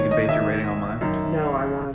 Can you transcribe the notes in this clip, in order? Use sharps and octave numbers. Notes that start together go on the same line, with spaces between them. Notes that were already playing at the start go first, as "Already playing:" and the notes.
Already playing: D#2 D#3 C#5
D#5
D#2 D#3 E5
F#2 D#3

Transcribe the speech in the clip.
can base your rating on mine. No, I want